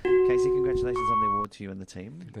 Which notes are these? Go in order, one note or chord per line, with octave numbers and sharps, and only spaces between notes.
F#4
C#6